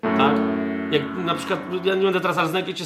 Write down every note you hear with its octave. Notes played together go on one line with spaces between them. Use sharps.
F#2 A2 A3